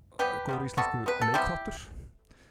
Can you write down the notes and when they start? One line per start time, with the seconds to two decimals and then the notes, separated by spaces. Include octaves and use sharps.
0.19 E3 G3 B3 G4 B4
0.49 C3 G3 B3
0.77 C3 G3 B3 F#4 A4
1.06 C3 G3 B3 B4
1.21 A4
1.34 C3 G3 B3 E4 G4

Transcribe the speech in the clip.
góður íslensku leikþáttur.